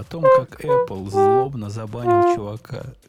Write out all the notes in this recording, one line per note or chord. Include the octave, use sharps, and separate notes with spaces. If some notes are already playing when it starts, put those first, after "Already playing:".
C5
B4
G4
F4